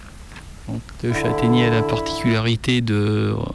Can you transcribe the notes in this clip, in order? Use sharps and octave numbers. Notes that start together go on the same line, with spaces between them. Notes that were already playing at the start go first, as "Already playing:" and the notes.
D3 E4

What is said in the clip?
Donc, le châtaignier a la particularité de